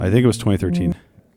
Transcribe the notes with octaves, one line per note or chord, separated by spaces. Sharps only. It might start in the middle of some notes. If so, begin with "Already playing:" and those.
Already playing: A#2
F3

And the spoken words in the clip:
I think it was 2013.